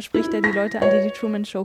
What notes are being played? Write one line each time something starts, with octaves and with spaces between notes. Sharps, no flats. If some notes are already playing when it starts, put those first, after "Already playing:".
E4
A#6
C#5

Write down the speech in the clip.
spricht er die Leute an, die die Truman Show